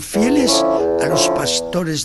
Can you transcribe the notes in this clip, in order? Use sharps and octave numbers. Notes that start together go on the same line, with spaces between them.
E2
D3 F3 C#4 E4
E2
D3 F3 C#4 E4
E2